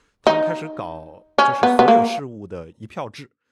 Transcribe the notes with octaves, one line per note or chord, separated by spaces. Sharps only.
D#4
C#4
B3
B3
A#3